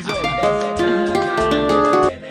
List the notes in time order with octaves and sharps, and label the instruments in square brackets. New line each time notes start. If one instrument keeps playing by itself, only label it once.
[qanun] D6
F5
G#3
F4
G4
A3
D4
G#4
F#4